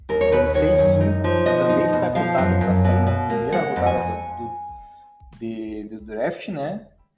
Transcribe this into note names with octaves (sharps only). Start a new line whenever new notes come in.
D#2 A#4
C#5
D#2 B4
D#3 C#5
F#2
D#4
F3
B2 D#5
D#4
B2
F3 F5
F#2
F#2
B2
B2
A#3
G#3 F#5
F2
G#5